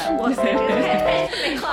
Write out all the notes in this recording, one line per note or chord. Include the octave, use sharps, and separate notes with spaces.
G3 E5 G5
G3 C5 E5
A4 C5
D#3 B4 D#5
D#5 F#5
D#5
D#3 C5 E5